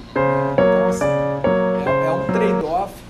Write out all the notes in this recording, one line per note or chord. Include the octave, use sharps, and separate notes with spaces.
C#3 C5
F#3 A#3 C#5
C#3 D5
F#3 A#3 C#5
C#3 C5
F#3
A#3